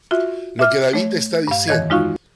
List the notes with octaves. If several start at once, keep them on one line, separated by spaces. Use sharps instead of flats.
F4 F#4 E5
E5 D6 F6
A3 C#5
G2 F5
F2 D#3 E3 C#5 D#5 G#6
G#3 D#4 F4 F#4 F5 C#6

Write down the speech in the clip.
Lo que David está diciendo